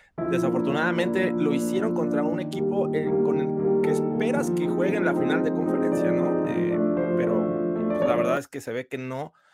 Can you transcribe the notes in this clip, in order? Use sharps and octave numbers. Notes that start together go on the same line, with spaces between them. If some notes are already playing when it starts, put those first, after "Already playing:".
F3 E4
A#3 D4
F3
A#3 D4
F3
A#3 D4
F3
A#3 D4
D#3
G3 A#3
D#3
G3 A#3
D#3
G3 A#3
D#3 A4
G3 A#3
F3
G#3 C4 D#4
F3
G#3 C4 D#4
F3
G#3 C4 D#4
F3 D5
G#3 C4 D#4
F3
A3 D4
F3 C5
A3 D4
F3
A3 D4
D5
F3 C#5